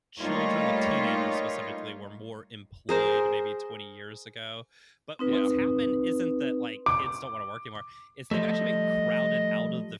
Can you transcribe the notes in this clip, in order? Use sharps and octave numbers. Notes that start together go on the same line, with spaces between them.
G3 A3 A#3 D#4 F4 C#5
G#4 A#4 C5
C4 D#4 B4
D6
F3 G3 A3 D#5